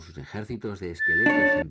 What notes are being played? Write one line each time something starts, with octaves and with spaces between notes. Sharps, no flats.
A6
D4 C#5